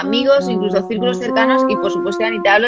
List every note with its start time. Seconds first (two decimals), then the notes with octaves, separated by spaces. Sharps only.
0.01 C#4
0.37 F#3
0.95 F#3
1.26 C4
1.74 F4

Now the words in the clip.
amigos, incluso círculos cercanos y, por supuesto, ya ni te hablo